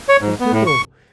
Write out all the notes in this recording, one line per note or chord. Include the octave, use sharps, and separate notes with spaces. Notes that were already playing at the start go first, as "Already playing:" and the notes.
C#5
G#2
B3
A2
C#6